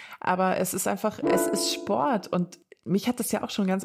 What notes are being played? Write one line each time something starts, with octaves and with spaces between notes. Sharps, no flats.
C#4 D4 E4 F4 A4 B4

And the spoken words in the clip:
Aber es ist einfach, es ist Sport und mich hat das ja auch schon ganz